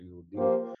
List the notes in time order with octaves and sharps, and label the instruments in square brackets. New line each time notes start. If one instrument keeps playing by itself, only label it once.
[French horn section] F3 A#3 G4 C5